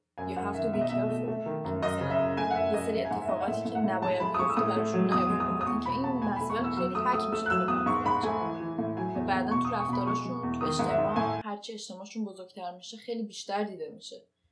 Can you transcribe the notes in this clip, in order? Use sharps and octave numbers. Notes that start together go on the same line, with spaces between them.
F#2 G#5
F#2 F#5
D#3 E5
B2 E5
D#5
B2 E5
A3
A3
D#3
F#2
F#2 D#5
C#3
E5
F#2
A3 G#5
F#5
F#2 E5
F#2 D#5
G#3 E5
G#5
G#2 F#5
E5
G#2 D#5
F#5
A2 E5
A2
F#5
A2
G#3 A5
G#3 B5
D#6
G#3 C#6
E6
A2 D#6
A3
F#3
E2 D#6
G#3
D#6
G#3
D#6
E2 C#6
B2 B5
E2 A5
B2 G#5
A3 B5
C#6
E2
E6
F#3 E6
A3 D#6
A3 D#6
A3 E6
F#6
F#3 E6
E2 D#6
G#2 C#6
G#2 B5
A3 G#5
E3
E3
A2
F#3 G#5
E2
E2
B2 C#6
D#6
B2
C#6
B2 B5
G#3 C#6
G#3
E2
D#3 D#6
G#2
E5
G#2
A2 G#5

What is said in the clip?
you have to be careful که مثلا یه سری اتفاقاتی که نباید بیفته براشون نیفته بخاطر اینکه این مسائل خیلی حک میشه توی مغز بچه. و بعدا تو رفتاراشون تو اجتماع هرچی اجتماعشون بزرگتر میشه خیلی بیشتر دیده میشه.